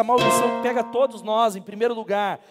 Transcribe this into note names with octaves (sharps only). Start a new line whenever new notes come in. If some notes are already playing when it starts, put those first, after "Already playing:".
A#3 C5 E5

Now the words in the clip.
maldição que pega todos nós? Em primeiro lugar,